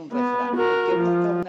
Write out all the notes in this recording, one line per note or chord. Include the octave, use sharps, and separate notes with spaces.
B3
F#4 A#4
F3